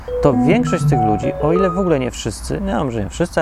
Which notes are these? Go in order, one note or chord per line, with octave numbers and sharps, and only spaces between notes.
B4
B3
D#3
E6
D3
F#5
C#5
A4
D#6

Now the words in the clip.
to większość tych ludzi, o ile w ogóle nie wszyscy, nie wiem, że nie wszyscy,